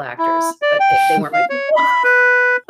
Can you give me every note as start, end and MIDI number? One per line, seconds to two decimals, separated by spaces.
0.19 0.50 64
0.62 0.77 74
0.80 1.17 79
1.33 1.45 77
1.50 1.69 73
1.76 2.03 83
2.04 2.56 71